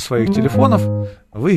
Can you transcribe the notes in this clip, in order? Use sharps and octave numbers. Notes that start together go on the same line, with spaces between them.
A3
G3
A3
A#2
G#2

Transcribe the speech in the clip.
своих телефонов, вы